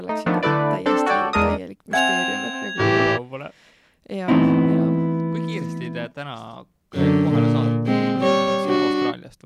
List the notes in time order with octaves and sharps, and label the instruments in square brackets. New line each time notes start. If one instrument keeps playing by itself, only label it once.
[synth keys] A3 D#4
D#3 F3 A3 B3 D4
D3 A3 E4 A4 B4 D5
C4 D4 A4
F#4 A4 C#5 D5 G5
E2 G#3 D4 A#4 D#6
[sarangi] C4 [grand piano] E5 F#5 G#5 [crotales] G#6 F7
[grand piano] A2 [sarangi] E3 [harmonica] G4
[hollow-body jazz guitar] E3 A3 B3 C4 D#4 E4
[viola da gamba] F#2 D3
A#2
G#3 C4
G3 C#5
D4 F#4